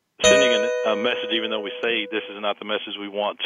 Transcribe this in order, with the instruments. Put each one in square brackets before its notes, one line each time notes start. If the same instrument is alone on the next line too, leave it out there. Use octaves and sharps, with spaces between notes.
[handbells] B4 [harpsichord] D#5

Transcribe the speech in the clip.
sending an, a message, even though we say this is not the message we want